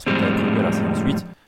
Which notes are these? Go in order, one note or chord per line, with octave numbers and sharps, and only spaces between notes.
F2 A2 G3 G#3 C4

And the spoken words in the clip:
ce que tu avais prévu à la séance 8,